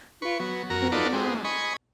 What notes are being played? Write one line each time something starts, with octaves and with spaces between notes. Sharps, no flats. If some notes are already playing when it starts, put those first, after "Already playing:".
B4 C#6
F#3 B3
F#2 F#4 A#4 A#5
D#4 F4 F#4 A4 B4 D5
G#3 C4
D#5 G#5 B5 C#6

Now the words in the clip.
で、えっ、とまあ、